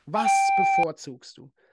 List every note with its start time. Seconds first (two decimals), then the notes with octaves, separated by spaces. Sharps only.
0.16 G#5
0.24 G5